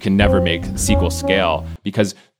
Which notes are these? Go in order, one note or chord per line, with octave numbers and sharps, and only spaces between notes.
F2 C4
F#2
F2
E2 C#4
C#4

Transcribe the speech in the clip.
can never make sql scale because